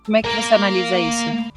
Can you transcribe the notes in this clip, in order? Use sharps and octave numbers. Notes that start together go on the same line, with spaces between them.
A#3 A#4